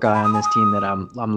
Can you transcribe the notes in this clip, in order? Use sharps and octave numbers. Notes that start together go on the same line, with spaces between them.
G#5
B5
D#6
G#5
D#6